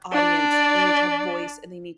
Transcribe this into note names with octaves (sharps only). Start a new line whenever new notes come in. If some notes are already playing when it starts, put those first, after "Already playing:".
D4 D5